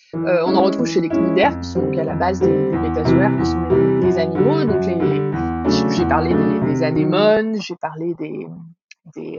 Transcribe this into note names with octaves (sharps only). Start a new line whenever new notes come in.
E3
G#3 C#4 E4
E3
G#3 C#4 E4
F2
D3 G3 C4
F2
D3 G3 C4
E2
C3 E3 G3
E2
C3 E3 G3
F#2
D3 G3
F#2
D3 G3
E2
C#3 F#3 A3 D4
E2
C#3 F#3 A3 D4
C3
D#3 F#3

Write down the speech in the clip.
on en retrouve chez les cnidaires, qui sont donc à la base des, métazoaires, qui sont les, animaux. Donc les, j'ai parlé des, anémones, j'ai parlé des,